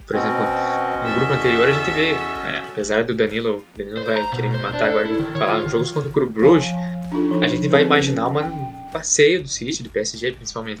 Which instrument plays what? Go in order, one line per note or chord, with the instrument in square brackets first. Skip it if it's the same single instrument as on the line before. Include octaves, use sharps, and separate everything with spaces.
[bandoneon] B2 C4 [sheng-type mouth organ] C#4 F#4 D#5
[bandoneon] E2 [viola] A4 E5
[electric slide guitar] C5
A#5
B2
C5
D4
A4
E4
D#3
C#5
F4
D#3
[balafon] F3 F5 G#5 A5
D4 D#4 F4 A4
F3 D#4
C4 C#4 G#4 A4 B4
G5